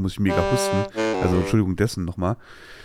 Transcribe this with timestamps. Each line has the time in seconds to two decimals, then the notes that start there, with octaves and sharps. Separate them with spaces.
0.29 G3
0.97 A2
1.14 F#2
1.32 G2